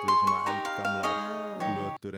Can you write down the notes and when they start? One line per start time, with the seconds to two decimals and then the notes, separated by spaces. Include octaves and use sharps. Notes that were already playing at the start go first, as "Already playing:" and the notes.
Already playing: G#4 C#5
0.08 C6
0.27 C#6
0.46 D#4 G4 A#4 A#5
0.65 F5
0.85 F5
1.03 D#4 G#4 C#5 D#5
1.60 D#4 G4 C#5